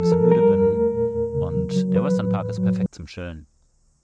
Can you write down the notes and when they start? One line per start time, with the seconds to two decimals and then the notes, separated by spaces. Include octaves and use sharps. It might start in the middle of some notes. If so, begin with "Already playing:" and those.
Already playing: F3 A4
0.12 F3 A#4
0.32 G3 A#4
0.52 E2
0.73 A3
0.93 A#2
1.15 E2
1.34 C#3
1.55 F#3
1.76 F#3
1.96 E3 B4
2.17 A2
2.37 F#2
2.58 F#3